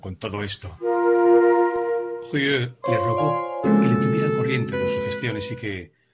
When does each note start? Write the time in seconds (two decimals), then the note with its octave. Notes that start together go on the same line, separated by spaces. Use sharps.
0.81 F4 A#4
2.84 F4 C5 C#5 C6
3.17 D5 F5 G#5
3.64 C#3 F3 G#3 A#3 C4 F#4 A4
4.73 B4